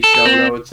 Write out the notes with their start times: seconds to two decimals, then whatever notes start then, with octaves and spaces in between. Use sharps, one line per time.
0.04 A4
0.15 A4
0.25 C4